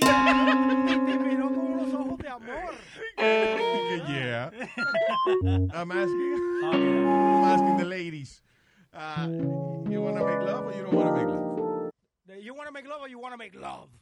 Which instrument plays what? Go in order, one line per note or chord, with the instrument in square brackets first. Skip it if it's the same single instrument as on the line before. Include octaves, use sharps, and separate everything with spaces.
[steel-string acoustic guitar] C4 C#4
[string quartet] A3
A#4
[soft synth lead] F6
E5
C6
F#4
F#2
[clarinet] F4
[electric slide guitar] G3 C#4 C#5
[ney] G#5
[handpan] E3
C#3 C#4
G#3
B4 D5
F3 A#3 D4 D#4 G4 A#4
A4